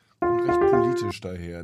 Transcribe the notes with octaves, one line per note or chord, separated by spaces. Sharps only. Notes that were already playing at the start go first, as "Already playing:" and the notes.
F4
F4
G4
F4